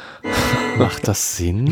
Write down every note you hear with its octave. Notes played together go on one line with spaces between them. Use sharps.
G#2 D3 A#3 B3 C#4 B6 C7